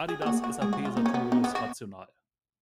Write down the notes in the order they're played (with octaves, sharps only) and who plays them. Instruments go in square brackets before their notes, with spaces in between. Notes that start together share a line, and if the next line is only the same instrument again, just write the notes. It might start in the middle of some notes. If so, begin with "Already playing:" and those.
[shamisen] G#4
G#4
[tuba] A#3 [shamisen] F#4
[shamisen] F#4
[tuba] G#3 [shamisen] G#4
[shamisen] F#4
F4
[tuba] A#3 [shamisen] D#4
[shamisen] C#4
B3
[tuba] B3 [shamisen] D#4
[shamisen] B3
F#4